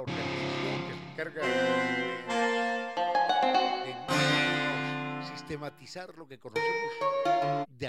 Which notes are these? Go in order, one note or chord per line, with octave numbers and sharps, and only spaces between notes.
C#3 F3
B2 F3 C4 B4 C5
A#3 C5 A5
F3
G#5
F#5
C4
F#4
D3 F3 C4
A#4
C#5
F4
D3